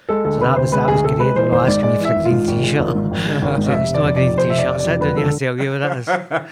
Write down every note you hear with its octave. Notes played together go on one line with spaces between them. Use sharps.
G#3 A4
D2 A4
C3 B4
D2 C5
G#3 B4
D2 G#4
C3 A4
G#3 B4
E3 C5
G#1 C5
G#2 D5
G#3 D5
E3
E5
G#1
F4
G#2
G#1
G#3
G#1
G#2
G#1
G#3
G#1
G#2
F1 E5
C3
D5
F1
F2 D5
F1 C5
E5
C3
D5
F1
D5
F2
E1 B4
D3 A4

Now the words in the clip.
so that was that was great. They were all asking me for a green T-shirt. Saying it's not a green T-shirt. Sit down I tell you what it is.